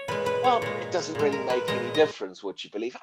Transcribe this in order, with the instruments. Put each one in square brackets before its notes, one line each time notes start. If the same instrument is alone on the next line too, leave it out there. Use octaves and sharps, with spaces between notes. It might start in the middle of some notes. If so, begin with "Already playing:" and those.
Already playing: [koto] C#5
A#2 G#3 B4
B4
C#5
A#2 G#3
A#2 G#3
A#4
B4
A#2 G#3 D#5
D#5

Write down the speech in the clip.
Well, it doesn't really make any difference what you believe.